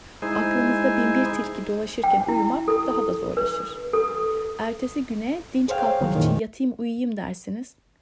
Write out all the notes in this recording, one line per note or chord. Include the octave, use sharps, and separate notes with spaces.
G#3 D#4 E4 G#4 C5
G5
E4
A4
B4
A4
G#4 C5 C#5 F5 G5
C2 D#3 F#3
F2 A#2 D#3 E3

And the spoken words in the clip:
Aklımızda bin bir tilki dolaşırken uyumak daha da zorlaşır. Ertesi güne dinç kalkmak için yatayım uyuyayım dersiniz.